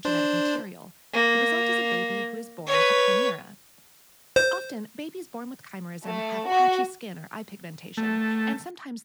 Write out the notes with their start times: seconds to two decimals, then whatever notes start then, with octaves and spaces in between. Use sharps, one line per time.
0.05 D4 C5
1.13 A#3
2.66 B4 C#5
4.36 C5
6.05 A3
6.47 F#4
7.97 A3